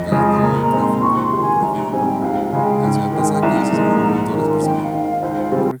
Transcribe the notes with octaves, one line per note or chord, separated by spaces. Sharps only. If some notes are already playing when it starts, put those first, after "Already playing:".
Already playing: F2 D#5
C#3 F3 G#3
A#2 A#5
A#5
G#3 C4 D#4
C6
C#2 C#6
C6
C3 D#3
G#5
A#1 A#5
A#5
G#2 G3 C4 G#5
G5
C#2 F5
F5
C#3 G#3
G5
G#2
D#3 G#3
C2 A#5
A#2 F3 G#3 D#4
G#2
D#3 A#3 C#4 F4
G#1 G5
F5
G#2 D#3
F5
C#2 C5
F5
C#3 G3 C4 F4